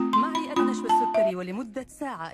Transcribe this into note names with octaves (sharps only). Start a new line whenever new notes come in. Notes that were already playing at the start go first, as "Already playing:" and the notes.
Already playing: A3 C4 F4
C6
B5
A3 D4 F4 B5
A5
E5